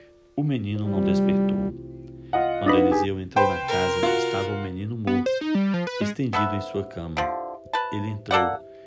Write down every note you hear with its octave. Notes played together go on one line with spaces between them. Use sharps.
G3
F4 D#5 F#5
D4 D#4 B4
G4 G#4 G#5
B4 C5 G5
A#4
F4 F#4
B3
C5
D#4
G3
F3
B4
G#3
B3 A4 B4 E5
D3 F3
B4 A5
A#3 A4 D5 F#5